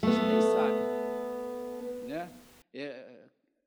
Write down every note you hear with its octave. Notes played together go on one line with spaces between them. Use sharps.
A3 B3